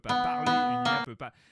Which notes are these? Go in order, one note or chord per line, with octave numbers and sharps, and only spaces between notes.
B3
B3
A#3